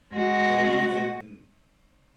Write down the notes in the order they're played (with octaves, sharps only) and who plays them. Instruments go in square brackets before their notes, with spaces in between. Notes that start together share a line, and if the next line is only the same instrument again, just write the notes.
[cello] G#3 F#4